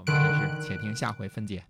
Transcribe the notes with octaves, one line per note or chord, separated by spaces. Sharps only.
D3 D#3 F#6 D7